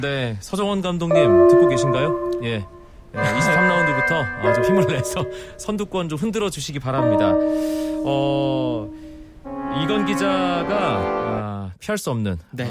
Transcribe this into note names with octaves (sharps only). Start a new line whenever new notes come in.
F4 D5 E5
B3 C5 D5
F4 F#4 A4 B4 D5 D#5
D#4 D5
C#3 C4 C#4
F3 A3 B3 D4 G4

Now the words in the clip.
네, 서정원 감독님 듣고 계신가요? 예. 예, 23라운드부터 아, 좀 힘을 내서 선두권 좀 흔들어 주시기 바랍니다. 어, 이건 기자가 아, 피할 수 없는 네.